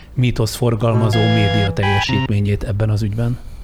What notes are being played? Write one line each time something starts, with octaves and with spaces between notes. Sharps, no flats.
B2
E3 F5 G#6
G5 G#5 B5
C3 A#5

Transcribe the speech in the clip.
mítosz forgalmazó média teljesítményét ebben az ügyben?